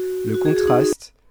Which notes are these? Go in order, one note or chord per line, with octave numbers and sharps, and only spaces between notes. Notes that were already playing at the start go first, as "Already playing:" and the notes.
Already playing: F#4
F#4
G#4
G#4
D#4